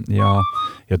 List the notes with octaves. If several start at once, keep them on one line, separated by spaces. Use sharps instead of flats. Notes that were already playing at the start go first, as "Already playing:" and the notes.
C#6
D6
D#6